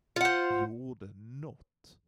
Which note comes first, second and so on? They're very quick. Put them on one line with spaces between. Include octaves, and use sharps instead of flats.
F4 F#5 C5